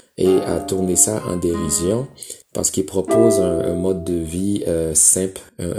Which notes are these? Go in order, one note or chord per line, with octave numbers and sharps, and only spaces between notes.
C#3 G3 D4 G#4 F5 G5
C5
G#3 D4
E4 G4 E5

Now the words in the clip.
et à tourner ça en dérision parce qu'il propose un, mode de vie simple.